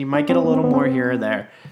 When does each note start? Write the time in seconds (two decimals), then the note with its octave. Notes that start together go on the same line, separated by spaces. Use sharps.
0.14 D4
0.30 C4
0.44 B3
0.54 C4
0.64 B3
0.74 C4